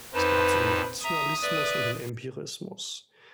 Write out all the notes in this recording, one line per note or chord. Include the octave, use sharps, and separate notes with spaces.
F2 D#4 B4 C5 A5
E5 A#5 D#6
B4 D5 E5